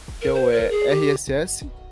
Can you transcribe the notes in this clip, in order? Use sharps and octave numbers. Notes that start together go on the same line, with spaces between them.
A#4
C5
A#4
G#4
G4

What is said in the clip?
que é o RSS,